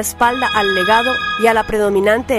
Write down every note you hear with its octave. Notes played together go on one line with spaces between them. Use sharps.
D#6 G#6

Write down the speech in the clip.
espalda al legado y a la predominante